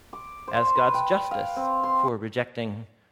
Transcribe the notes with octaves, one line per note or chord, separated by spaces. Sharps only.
D6
C5
B4
G5
F5
C4
C6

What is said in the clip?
as God's justice for rejecting